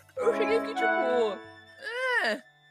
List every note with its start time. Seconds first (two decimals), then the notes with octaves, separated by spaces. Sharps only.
0.20 G#3 C#4 E4
0.76 A3 E4 F#5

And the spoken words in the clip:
Eu cheguei e fiquei tipo. É.